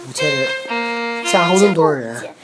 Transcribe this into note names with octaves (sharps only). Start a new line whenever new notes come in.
C5
A#3
F4